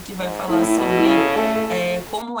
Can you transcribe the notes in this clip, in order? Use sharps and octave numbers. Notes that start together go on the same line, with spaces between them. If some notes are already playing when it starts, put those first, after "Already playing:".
G#2
A2 E4
E4
B2
F#4
E4
C#3
A4
A3 A4
A4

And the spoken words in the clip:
que vai falar sobre é, como